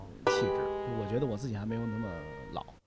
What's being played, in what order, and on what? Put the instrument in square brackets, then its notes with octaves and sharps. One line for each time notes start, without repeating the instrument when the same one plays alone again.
[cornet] G#3 [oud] G4 [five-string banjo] B4
[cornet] A#4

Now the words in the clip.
气质。就我觉得我自己还没有那么老。